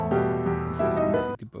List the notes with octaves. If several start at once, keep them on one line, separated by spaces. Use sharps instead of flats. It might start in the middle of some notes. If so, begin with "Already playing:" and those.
Already playing: E2 A3 A4
B2 G3 G4
E2 G4
B2 G3 E4 E5
D#4 D#5
B3 B4